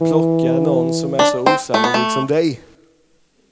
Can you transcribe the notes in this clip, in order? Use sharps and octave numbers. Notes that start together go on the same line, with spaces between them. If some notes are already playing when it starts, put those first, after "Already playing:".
Already playing: E3
D4
C4
A3
B3
A3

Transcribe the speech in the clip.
plocka någon som är så osannolik som dig